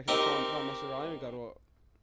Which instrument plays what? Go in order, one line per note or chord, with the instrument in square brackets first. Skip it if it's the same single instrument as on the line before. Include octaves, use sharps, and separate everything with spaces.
[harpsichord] C4 D#4 G4 A#4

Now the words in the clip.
ekkert að koma það með sér á æfingar og